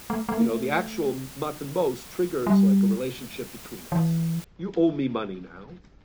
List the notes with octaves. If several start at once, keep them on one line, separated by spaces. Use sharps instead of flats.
A3
A3
A#3
A3
G3
E3